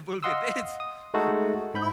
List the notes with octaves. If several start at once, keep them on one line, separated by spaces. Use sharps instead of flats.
D#5 F5 F#5 C6 D#6 E6
D#6
G#3 A3 D#4 F#4 A4
G#2 B5 G6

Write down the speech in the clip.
vă-l vedeți? Eu nu